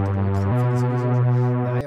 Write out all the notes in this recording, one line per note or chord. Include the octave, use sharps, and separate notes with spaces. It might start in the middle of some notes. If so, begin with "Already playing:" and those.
Already playing: G2
B2